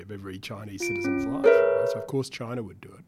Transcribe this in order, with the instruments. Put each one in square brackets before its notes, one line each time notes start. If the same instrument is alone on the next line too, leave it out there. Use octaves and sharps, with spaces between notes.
[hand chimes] F4 D7
C#4
[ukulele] G#4 A#4 E5 [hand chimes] B4 C#5